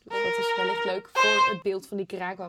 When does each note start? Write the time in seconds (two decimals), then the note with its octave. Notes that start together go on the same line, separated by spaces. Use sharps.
0.12 A#4
1.15 C5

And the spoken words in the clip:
Dus Cool. dat is wellicht leuk voor het beeld van Nicaragua.